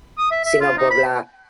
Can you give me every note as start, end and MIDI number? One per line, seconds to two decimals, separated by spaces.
0.18 0.29 87
0.31 0.44 76
0.45 0.56 76
0.61 0.75 65
0.78 0.87 63
0.90 1.02 83